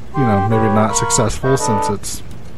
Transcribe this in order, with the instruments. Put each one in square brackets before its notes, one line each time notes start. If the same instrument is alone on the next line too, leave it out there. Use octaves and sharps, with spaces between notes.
[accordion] G4 G5 C6
G4 B4 C#5
A#4 F5 B5 C#6
B4 D#5 F5 C#6 G6
D4 A4 B4 D#5